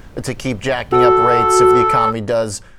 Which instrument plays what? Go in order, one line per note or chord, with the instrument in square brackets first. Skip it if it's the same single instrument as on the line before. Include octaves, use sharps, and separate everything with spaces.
[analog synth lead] F#4 [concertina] A4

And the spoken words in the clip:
to keep jacking up rates if the economy does